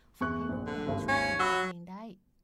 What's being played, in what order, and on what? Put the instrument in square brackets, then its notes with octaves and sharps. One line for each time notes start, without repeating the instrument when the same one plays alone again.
[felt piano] E2 C#6 F#6
A#1
[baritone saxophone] D3
[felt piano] G#1 D#2
[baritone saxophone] C#4
[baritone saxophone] F#3 [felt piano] B5 C#6 E6